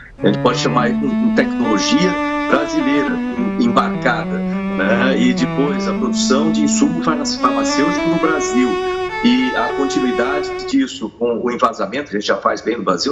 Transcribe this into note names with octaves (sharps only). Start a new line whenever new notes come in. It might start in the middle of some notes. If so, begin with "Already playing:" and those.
C#3
D3
A3
A3
B3
D4
E4
D4
B3
G3
G3
E3
F#3
G3
F#3
E3
G3
A3
B3
C#4
D4
E4
F#4
A4
A4
F#4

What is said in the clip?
a gente pode chamar aí com, com tecnologia brasileira embarcada, né, e depois a produção de insumo farmacêutico no Brasil, e a continuidade disso com o envasamento, que a gente já faz bem no Brasil,